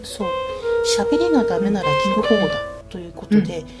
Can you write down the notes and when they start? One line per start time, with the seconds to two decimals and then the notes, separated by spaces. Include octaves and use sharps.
0.21 C5
0.62 A#4
1.02 A#4
1.83 C5
2.24 D5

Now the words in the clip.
そう。喋りがダメなら聞く方だということで、